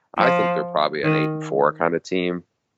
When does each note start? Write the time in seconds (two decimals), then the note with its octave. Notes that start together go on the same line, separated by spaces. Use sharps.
0.18 F3
1.04 D#3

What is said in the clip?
I think they're probably an eight and four kind of team.